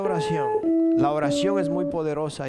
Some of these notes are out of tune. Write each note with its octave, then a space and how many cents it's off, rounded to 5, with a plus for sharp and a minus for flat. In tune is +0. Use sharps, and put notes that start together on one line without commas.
A4 -45
E4 -5
D4 -40